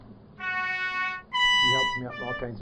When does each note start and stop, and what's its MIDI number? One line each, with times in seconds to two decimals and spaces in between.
0.40 1.12 66
1.33 1.92 83
2.09 2.37 74